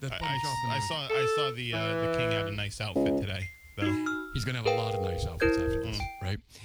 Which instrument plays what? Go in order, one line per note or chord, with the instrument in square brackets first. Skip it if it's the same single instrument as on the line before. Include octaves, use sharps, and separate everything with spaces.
[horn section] A#5
A4
E3
[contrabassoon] C#2
[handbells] C7
D#4 F#4
E6 F6
G#4 A#4 B4 F5 G5
E4 A#4 C5 G6 G#6
G5 D7